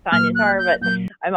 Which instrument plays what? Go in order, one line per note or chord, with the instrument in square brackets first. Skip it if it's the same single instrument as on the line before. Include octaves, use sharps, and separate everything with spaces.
[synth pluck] A#2 F#3 A#3 [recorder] F6
[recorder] F#6
G6
[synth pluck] A#2 F#3 A#3 [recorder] G6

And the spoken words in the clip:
Tanya Tarr. But I'm